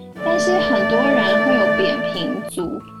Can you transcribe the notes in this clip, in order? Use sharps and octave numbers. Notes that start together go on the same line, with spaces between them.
A3 D5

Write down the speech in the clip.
但是很多人会有扁平足，